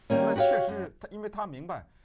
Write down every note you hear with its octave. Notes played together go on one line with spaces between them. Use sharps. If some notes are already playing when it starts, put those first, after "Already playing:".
D#3 G3 A#3 C#4
F#4 G4 A#4 C#5 F5
F#2